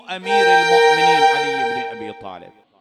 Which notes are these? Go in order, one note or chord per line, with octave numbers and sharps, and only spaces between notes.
A#4 G5